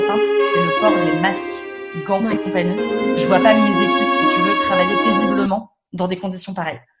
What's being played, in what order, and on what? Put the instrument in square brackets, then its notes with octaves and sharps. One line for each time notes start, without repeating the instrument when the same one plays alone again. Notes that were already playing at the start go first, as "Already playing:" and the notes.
Already playing: [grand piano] C#4 [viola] G#4
[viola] C#5
[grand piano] F4
[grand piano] D#4 [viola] C5
[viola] G4
[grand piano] D#4 [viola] G#4
[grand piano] A#3 [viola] C5
[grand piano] G#3
C4
C4
[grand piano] C4 [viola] C#5
[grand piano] C#4
[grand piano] F4 [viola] C#5
[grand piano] D#4
[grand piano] C#4 [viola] C#5
[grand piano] F4
D#4
C#4
C4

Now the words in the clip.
simple, c'est le port des masques, gants et compagnie. Je vois pas mes équipes, si tu veux, travailler paisiblement dans des conditions pareilles.